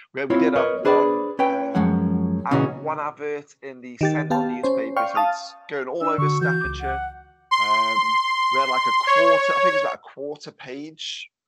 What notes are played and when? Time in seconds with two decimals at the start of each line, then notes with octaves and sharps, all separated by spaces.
0.30 C4 E4 F4 C#5
0.56 A#4 B4 C#5 D#5
0.85 D4 G#4 B4 C5 D5
1.39 C#4 B4 C#5 G5
1.75 F#2 F3 G#3 C#4 F#5
2.51 A#2 C#3 E3 C#4 D#4 F#4
4.01 D#3 G4 A6
4.30 B3 G4 F5 A5
4.63 C#4 C5
4.97 D5 F5 G5 C6 C#6 F6
5.15 F5 A5 D#6 F6
6.01 D4 D5 E6
6.18 D3 F#4 C#6
6.41 E3 F#4 G6
6.61 C#2 D6
6.81 F#5
7.51 C6
9.07 C#5